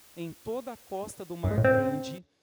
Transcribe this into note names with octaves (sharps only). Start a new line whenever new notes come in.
F#2
G#3
A2
C4